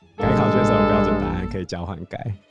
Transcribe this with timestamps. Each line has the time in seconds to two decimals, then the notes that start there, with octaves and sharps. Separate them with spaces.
0.20 A1 G2 C3 G#3 A#3 A4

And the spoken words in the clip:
改考卷的时候有标准答案可以交换改，